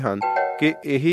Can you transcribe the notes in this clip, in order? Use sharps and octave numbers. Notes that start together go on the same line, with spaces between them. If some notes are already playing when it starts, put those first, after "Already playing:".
F#4 B4 G5 A5
A#4 C#5 D#5 F#5 G5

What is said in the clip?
ਹਨ ਕਿ ਇਹੀ